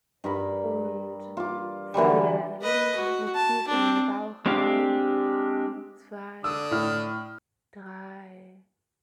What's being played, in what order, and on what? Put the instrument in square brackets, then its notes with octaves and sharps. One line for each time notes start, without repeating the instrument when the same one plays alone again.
[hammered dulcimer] G2 A#4 B5
F4 D6
D3 E3 F#3 G3
[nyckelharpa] B4 D#5
F#4
A5
C4 D4
[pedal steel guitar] G#3 C4 D4 G4 F5
[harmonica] D3 D4 D#6 [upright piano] E6
[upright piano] A2 F6